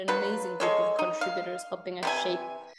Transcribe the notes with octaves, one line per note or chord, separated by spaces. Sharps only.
F3 F#3 B4
G#3 A4 C#5
D#4
F5
C3 E3 G#5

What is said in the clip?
an amazing group of contributors helping us shape